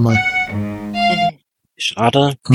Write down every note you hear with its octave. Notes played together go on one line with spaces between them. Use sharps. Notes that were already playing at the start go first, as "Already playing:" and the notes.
F#5
G#2
F5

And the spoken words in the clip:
mal. Schade, Mhm.